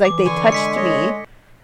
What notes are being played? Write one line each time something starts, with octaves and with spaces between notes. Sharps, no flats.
E3 D6
D3 G#5 C#6
G#3 B6 C#7
C#5 D#5